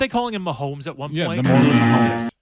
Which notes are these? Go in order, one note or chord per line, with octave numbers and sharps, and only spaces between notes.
F2
B2
D3
A#2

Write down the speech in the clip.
they calling him Mahomes at one yeah, point? Yeah, the Mormon Mahomes. Yeah.